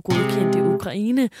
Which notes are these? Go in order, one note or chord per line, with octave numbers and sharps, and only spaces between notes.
C3 G#3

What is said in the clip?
godkendte Ukraine